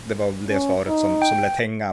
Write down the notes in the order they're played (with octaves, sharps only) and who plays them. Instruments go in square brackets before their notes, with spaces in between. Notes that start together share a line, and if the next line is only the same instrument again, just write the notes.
[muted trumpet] C#4
D#4
[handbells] G5